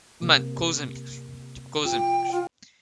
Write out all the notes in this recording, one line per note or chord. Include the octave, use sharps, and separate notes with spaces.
C3 A#3
F4 G5
F4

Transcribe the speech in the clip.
mano, com os amigos. Tipo, com os amigos.